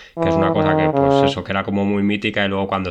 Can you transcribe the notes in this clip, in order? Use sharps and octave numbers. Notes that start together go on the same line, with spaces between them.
E3
D#3
C#3